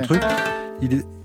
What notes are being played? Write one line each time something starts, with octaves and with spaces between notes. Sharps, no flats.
A#3
A3
D4
G4
A4